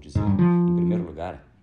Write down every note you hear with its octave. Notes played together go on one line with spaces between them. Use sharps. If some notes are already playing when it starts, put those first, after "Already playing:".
G#2
G2
F3